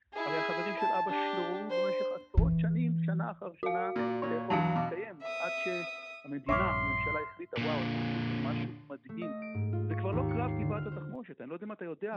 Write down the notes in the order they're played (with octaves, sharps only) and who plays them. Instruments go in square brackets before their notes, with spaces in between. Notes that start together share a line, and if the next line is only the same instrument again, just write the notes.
[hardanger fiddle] E4 G#4
A5
D4 G4
C5
[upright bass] E3
[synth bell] F#4 F5
[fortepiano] A#2 D5
A#2 C#5
[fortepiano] E2 G2 F#3 [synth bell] F5 A5
[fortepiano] B2 D6
[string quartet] E5 D#6
[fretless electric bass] A#1 G2 [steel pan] C#5 [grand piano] E5 D6 F6 [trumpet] C6
[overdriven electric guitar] A#2 D3
[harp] A3
D#5
D7
G#2
F4
C#6
D#2
C#7
C7
D3
F6
C5